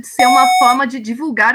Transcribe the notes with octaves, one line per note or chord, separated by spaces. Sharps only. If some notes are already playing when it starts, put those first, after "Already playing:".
F#5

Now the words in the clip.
de ser uma forma de divulgar